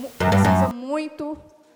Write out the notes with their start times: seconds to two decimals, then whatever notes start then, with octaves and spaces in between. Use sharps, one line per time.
0.20 F#2
0.32 G2
0.45 F#2